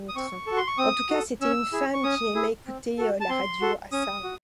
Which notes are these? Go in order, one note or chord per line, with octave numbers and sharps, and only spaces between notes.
D#6
C4 C#6
F#4 A4
C6
C#6
C4 D#6
F#4 A4
C#4 E6
E4 G#4
C#6
C#4 D#6
E4 G#4
C4
F#4 A4
A5
C4 C6
F#4 A4
C#4 D#6
F#4